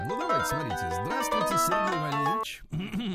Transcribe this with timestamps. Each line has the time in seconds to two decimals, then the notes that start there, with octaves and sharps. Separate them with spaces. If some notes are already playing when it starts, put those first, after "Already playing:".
Already playing: G4
0.09 B3
0.21 F5
0.29 D#4 E5
0.39 F5
0.49 B3 E5
0.60 D#5
0.70 G4 F#5
0.91 B3
1.10 D#4 G5
1.20 D5
1.31 B3 D5
1.41 D#5
1.51 E4 E5
1.71 A3 D#5
1.87 F#5
1.92 C4 F5
2.12 A3
2.26 G#5